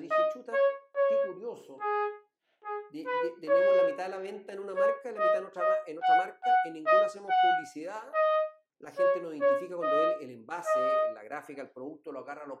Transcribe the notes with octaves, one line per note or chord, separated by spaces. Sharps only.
D#5
C#5
C#5
G#4
G#4
B4
C#5
C#5
D#5
D#5
F#5
F#5
D#5
F#5
D#5
C#5
C#5
D#5
D#5